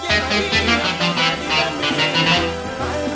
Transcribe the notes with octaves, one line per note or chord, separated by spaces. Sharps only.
G#3
G#3
A3
A#3
F#3
F3
E3
D#3
D3
D#3
E3
E3
F3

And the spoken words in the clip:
llevaría pegadita a mí. Al